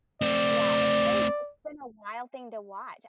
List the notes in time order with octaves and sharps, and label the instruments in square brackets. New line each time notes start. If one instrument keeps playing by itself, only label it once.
[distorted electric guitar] A3 C4 [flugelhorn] D5